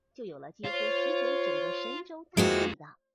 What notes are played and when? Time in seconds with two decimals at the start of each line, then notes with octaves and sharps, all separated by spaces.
0.65 F4 C5 C#5
2.37 F2 D#3 E3 G#3 A#3 C4 F4 F#4